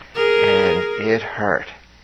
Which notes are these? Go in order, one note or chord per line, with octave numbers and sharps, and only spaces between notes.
G#4 A#4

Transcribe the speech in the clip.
and it hurt,